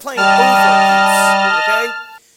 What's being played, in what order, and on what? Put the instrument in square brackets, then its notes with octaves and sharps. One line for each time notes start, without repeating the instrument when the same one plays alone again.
[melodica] G3 [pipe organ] D#5 [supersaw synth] A5 F6